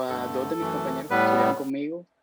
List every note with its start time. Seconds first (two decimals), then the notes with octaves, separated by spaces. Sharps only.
0.09 G2 D3 A3 A4
0.59 F#2 E3 A3
1.10 A2 G3 B3 B4